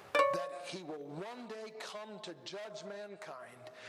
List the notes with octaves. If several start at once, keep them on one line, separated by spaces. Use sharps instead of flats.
C#5 D5